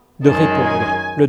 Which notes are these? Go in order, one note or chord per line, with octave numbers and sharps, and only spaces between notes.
F#2 D#3 G#3 A5
G#5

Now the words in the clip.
de répondre, le